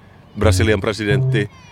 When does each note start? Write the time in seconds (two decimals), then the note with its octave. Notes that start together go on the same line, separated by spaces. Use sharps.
0.44 F#2
1.11 C#3
1.15 C3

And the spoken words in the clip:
Brasilian presidentti,